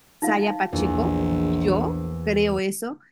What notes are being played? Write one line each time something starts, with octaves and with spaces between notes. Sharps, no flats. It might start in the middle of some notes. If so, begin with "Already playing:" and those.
D#4 F4 F5
A#1 E2